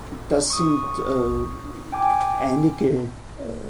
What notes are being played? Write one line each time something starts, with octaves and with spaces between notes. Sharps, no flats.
C#6 D#6
G5 G#5 D6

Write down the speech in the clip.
das sind äh, einige äh,